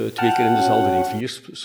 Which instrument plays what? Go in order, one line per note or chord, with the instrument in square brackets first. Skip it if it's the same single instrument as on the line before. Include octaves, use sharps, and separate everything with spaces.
[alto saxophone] F#5 [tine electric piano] G5 A5 F6
[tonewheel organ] C#4 F#4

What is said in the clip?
twee keer in dezelfde rivier